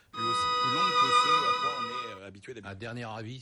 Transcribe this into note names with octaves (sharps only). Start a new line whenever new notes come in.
B4 D#6